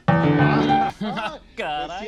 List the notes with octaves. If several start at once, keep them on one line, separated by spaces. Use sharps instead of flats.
E2
D3
D2
D3
G5